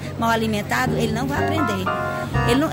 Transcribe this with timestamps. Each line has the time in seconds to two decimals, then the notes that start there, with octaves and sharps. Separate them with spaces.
0.86 D#2
1.37 G2 G4 C#5 F5 A#5
1.57 F4 B5 D#6 E6
1.86 G#3 F4 F#4 D6 D#6 F6
2.34 C2 C3 A#3 B3 A#5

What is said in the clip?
mal alimentada, ele não vai aprender. Ele não,